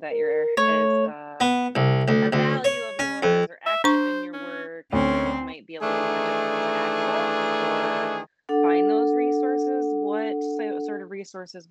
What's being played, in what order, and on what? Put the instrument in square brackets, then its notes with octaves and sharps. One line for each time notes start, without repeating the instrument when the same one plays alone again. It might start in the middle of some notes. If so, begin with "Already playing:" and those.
[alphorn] A#4
[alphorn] A3 [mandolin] C#5
[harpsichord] B3
C2
D2
D2
C#5
C#4
F2
[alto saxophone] E5
[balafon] D4 C#6 [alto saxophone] C5
[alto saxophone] C#4
[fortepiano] D2 [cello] C4 [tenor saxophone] C#4
[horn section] D#3 E3 A3 D4 D#4 G#4
[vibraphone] D4 A4 F#5